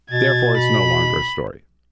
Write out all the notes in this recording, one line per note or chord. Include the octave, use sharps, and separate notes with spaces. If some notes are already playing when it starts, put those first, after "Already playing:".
B2 G#6 A6
B5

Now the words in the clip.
Therefore, it's no longer a story.